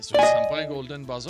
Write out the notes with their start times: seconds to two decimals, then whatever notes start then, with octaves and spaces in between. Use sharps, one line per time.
0.14 D5
0.19 G#5
0.23 D#5